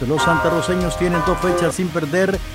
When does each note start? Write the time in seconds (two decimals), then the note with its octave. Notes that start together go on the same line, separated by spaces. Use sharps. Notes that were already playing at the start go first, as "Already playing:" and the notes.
0.17 G4 C5 F5 A#5
0.39 D#5
1.13 B4 D5
1.48 F3 G4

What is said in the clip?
Los santarroceños tienen dos fechas sin perder